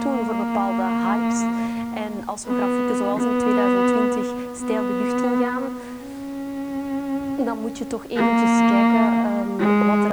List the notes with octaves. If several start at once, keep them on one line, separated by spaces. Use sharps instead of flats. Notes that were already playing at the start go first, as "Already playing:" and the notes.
Already playing: A#3
B3
B3
B3
C#4
A#3
G#3